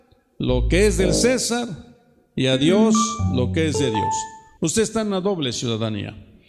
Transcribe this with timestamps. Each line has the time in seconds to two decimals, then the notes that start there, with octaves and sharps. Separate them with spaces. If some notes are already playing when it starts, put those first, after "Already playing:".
0.49 A1
0.98 G#1
2.53 C4
2.68 A3
2.95 D6
3.19 F#2
3.74 A4
3.95 A5